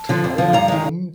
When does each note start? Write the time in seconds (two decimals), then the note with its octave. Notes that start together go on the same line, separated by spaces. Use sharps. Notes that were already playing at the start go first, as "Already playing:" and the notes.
Already playing: A5
0.09 D3 F3
0.24 F2
0.38 D3 F3
0.53 G2 A#5
0.68 D#3 G#3